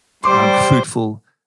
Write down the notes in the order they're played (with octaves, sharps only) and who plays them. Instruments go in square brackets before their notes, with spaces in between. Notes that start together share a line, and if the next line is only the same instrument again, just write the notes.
[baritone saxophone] G3 [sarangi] C5 [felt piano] C6 D6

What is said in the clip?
um, fruitful